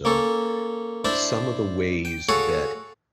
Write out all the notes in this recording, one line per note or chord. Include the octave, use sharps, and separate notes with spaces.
A#3 C#4 A4
D4 E4 C5 A5 C6
G5
F#4 G#4 A4 C#5 F5 G#5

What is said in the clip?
of some of the ways that